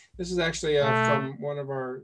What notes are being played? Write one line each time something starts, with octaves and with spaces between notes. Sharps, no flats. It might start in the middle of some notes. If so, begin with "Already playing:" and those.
A#1
B2 A3